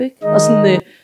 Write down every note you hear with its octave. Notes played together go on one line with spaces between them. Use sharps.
D#3 G#3 D#4 D#5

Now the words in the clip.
Ikke? Og, sådan, øh,